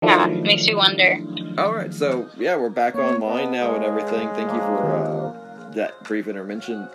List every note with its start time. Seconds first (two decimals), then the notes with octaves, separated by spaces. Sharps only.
0.02 D#3 F3 F#3 A3 D4 E4
2.94 A#3 B3 C#5
3.27 B3 B4 D#5 A5
3.61 G#3 G#4 C#5 F5
4.47 F3 A#3 D4 C#5
4.83 D#3 G4